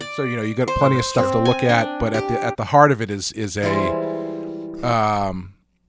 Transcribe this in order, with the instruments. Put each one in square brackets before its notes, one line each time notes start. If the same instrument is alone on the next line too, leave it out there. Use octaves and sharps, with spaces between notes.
[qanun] D5
C5
C4
G#5
D4
G4
[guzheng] E3 G3 G#3 F4 C5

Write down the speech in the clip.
So you know you got plenty of stuff to look at, but at the at the heart of it is is a, um,